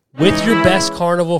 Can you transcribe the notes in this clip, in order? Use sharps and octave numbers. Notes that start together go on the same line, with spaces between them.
E3 G#3 C#4 D#4
E4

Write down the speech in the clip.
with your best carnival